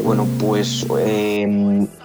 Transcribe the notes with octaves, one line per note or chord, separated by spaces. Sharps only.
C3 G#3 A#3